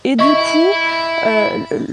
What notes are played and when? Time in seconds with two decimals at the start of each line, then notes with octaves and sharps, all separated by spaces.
0.19 E4 D#5 E5 C#6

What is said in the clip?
Et du coup, euh,